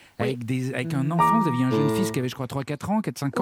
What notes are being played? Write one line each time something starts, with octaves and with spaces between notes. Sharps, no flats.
E3
A#5 D6
A2